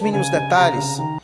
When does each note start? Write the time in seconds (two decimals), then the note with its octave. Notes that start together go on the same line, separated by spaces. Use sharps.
0.01 D3 A5
0.12 C#3 G#5
0.35 C#3
0.55 C3 A#5
0.76 C#3
0.98 D#3 A#5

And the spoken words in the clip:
mínimos detalhes?